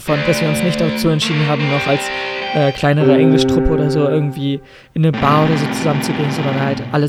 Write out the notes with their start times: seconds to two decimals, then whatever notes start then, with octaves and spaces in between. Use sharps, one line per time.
0.08 D2
1.22 A3 A#3
1.60 G3 C4
2.42 G5
3.00 C3
5.14 A2 C3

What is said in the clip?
von, dass wir uns nicht dazu entschieden haben, noch als äh, kleinere Englischtruppe oder so irgendwie in eine Bar oder so zusammenzugehen, sondern halt alle